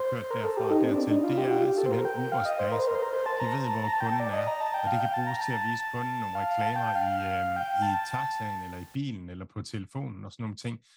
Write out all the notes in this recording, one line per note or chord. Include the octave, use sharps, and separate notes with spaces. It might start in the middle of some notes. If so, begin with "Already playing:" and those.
Already playing: C5
A#4
A4
G4
D#4
C4
D4
D#4
F4
G4
F4
G4
A4
C5
A#4
G5
G5
F5
D#5
C5
A#4
C5
A#4
C5
A#4
C5
A5
A#5
A5
A#5
A5
G5
A5
D5
D#5
A#5
A5
G5
F5
G5
A5
A#5
A5
A5
F5
F5
A5
G5
F5
G5
G5
A5